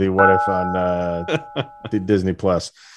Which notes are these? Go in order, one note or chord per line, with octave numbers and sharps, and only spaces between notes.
D5 G#5 E6 F#6